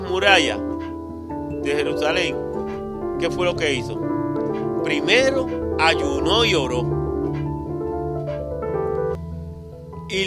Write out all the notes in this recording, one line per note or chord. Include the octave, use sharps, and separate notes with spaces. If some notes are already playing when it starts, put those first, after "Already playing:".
Already playing: G4
C5
E4
D4
E4
D4
E4
F4
G4
B4
D5
B4
A4
G4
F4
E4
D4
E4
A4
G4
F4
E4
D4
F4
E4
B4
A4
G4
F4
G4
G4
E4
E4
F4
G4
G4
D4
E4
F4
A4
F5
E5
D5
C5
B4
A4
G4
A4
B4